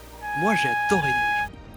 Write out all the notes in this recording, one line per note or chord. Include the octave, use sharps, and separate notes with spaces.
G#5
G#5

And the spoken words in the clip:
moi j'adore aider les gens.